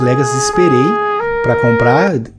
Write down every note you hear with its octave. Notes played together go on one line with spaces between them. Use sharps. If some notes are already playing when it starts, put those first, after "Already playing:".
Already playing: G#4
G#4
A#4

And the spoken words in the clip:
Legacy, esperei pra comprar.